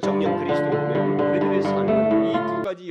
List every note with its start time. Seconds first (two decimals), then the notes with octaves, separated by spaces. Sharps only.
0.03 G2
0.26 F3
0.49 D3
0.72 D3
0.95 G2
1.19 D3
1.41 G2
1.65 G2
1.88 A3
2.11 A2
2.34 F4